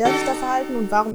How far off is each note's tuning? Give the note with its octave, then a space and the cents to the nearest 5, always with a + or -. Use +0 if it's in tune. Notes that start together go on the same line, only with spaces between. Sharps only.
D#4 -25 F#4 +45 A4 +0